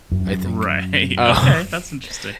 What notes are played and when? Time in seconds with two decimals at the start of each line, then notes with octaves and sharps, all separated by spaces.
0.12 F#2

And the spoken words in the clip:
I think. Right. Uh, okay, that's interesting.